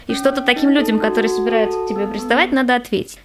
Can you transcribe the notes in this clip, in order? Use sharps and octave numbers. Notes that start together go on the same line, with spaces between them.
C#4
C#4
D#4
A4
F#4
F#4
A4
A4
B3
B3